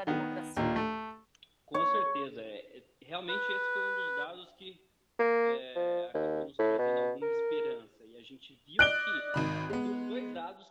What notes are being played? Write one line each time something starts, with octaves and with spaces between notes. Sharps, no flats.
D#3 B3
D#2 A#2
A3
C#5
B4
A#3
F3
D#2
A2
B2
A#4
D5 D#5 F#6 D7 G7
G#1 D#3 B5
G#3 B3